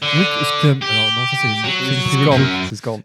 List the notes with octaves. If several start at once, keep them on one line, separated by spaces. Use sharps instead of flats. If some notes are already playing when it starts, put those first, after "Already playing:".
D3
G4
F#3
F#2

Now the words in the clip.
Donc, Scum. Alors, non, ça, c'est une, oui, une Scorn, joke. C'est Scorn.